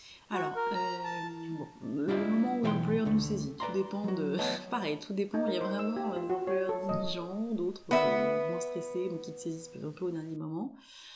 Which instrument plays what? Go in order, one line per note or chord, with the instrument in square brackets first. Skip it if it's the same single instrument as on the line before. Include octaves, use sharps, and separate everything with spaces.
[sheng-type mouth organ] F#4
A#4
A#5
A5
[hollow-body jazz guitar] G3 D4 E4 F4 D5 D#5
B1 E3 B4 E5 G5 C6
D2 D3 A3
B4 D5 A#5 C6
F#3 F#4
A3 B3 C#5 D#5 A5
[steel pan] D#4
A#4
C5
E6
G4
F4
F#4
C#5
A4
D#5
[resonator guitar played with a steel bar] B3 E5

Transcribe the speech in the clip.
Alors, euh, bon, le moment où l'employeur nous saisit, tout dépend de... Pareil, tout dépend, il y a vraiment euh, des employeurs diligents, d'autres moins stressés, donc qui te saisissent un peu au dernier moment.